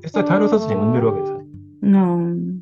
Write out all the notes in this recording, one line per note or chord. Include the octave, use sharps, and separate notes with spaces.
D4
A3
G4